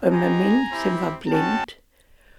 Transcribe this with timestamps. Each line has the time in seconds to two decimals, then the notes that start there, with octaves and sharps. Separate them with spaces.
0.10 G#3 B3 D#4 G4 G#5 A#5
0.69 C4 E4 G4
1.28 G#3 C#4 F#4 G5 A5